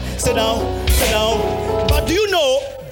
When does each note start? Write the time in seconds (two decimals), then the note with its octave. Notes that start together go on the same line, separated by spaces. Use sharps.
0.23 F#2 D#3 G#3 C#4 D#4
0.35 C4
0.47 C#4
0.59 C#3 F#3 C#4 F#4
0.96 D#2 C#3 F#3 A3
1.31 E2 C#3 F#3 A3 G#4
1.43 F#4
1.57 G#4
1.68 C3 F#3 C#4 E4 A4